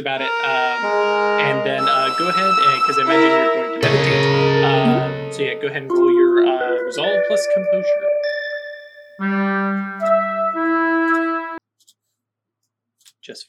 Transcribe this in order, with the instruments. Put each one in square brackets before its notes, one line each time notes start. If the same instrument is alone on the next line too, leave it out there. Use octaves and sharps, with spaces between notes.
[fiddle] A#4
[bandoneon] G#3
[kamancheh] E6
E4 A#4
[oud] C#3 [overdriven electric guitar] A4 D#5 [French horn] A#4
[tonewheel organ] F4
B4
D5
A6
[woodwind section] G3
E5
E4